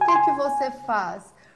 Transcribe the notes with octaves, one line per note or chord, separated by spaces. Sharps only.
G#5
C6
G#5